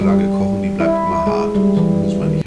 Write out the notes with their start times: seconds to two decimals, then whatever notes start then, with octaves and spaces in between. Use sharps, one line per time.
0.01 G3
0.80 E4
1.27 G#3
1.55 G3
1.77 E3
2.22 D#3